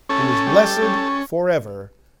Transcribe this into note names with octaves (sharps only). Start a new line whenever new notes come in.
C#4 A4
G3
C#4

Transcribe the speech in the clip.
who is blessed forever.